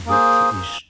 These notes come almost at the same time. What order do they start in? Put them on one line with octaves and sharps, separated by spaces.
A#3 G#4 C5